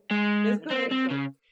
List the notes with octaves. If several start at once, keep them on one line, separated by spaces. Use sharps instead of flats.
G#3
C4
C4
C#3